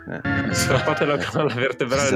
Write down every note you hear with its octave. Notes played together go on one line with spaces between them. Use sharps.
F2 G#2 C#3 C#4 F5 A5
F2 A2 C3 C5 F5
D#5 F5 G5